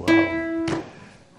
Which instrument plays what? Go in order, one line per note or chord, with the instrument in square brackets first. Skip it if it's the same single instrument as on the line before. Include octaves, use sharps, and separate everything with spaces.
[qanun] E4